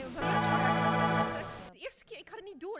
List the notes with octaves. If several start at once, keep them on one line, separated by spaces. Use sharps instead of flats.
A2 E3 B4 D5 F#5 G#5